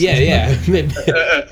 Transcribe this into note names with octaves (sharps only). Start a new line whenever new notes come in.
C#3
F2
F#3
E2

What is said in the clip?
Yeah, yeah.